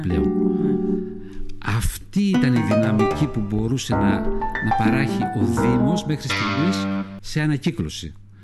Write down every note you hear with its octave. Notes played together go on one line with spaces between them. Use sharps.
F#3 G3 A3 D4 F#4 G4
B3
D#3
D#5
C3
G4
D2
C#2
A3
G4
A5
A6
G5
A2
G3
F#5
A#2
C2
G#3
G2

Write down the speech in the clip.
πλέον. Ναι. Αυτή ήταν η δυναμική που μπορούσε να, να παράχει ο Δήμος μέχρι στιγμής σε ανακύκλωση.